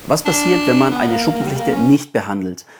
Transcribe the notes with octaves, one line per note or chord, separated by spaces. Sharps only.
D4
B3
A#3
A#3
A#3
F#3
G3
A#3
C#4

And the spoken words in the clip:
Was passiert, wenn man eine Schuppenflechte nicht behandelt?